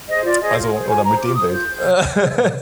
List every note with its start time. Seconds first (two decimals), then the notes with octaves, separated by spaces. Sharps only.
0.09 G#4 C5 D#5
0.25 F4 D5
0.41 G#4 C5 D#5
0.57 F4
0.72 G#4 C5
0.88 F4 G#5
1.04 G#4 C5 A#5
1.20 F4 D6
1.35 G#4 C5 D#6
1.52 F4 G6
1.67 G#4 C5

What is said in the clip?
Also, oder mit dem Date.